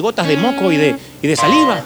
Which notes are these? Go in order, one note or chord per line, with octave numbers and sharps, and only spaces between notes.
C#4
D5 F5 C6